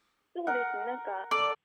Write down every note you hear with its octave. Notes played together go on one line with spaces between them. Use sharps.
A#4 F#5
A4 D5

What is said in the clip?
そうですね。なんか、はい。